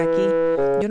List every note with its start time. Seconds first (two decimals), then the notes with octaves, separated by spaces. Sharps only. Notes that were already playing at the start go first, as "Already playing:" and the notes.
Already playing: E3
0.58 C#3